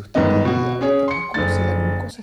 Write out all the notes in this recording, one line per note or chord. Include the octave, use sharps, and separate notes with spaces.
G1 G#2 D#3 B3 D#5
B2 F#4
C#4 G#4 C#5
C6 C#7
F#1 D3 A6